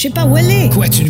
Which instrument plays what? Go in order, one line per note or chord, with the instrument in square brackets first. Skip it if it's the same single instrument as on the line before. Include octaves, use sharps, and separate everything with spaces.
[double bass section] A1 B2 G#3